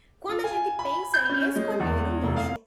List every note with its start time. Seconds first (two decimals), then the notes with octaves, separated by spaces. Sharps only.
0.29 F4
0.44 G#5
0.79 B5
1.14 G6
1.29 C#4
1.56 G#3
1.80 E2
2.23 F1
2.36 F5